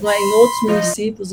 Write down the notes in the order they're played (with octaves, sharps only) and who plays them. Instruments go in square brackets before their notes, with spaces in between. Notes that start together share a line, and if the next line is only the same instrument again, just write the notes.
[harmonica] B5 C6
[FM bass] F3 [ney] D#5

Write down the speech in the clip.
não é, em outros municípios,